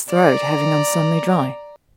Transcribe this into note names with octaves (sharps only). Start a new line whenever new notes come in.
D5 A#5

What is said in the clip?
throat having gone suddenly dry.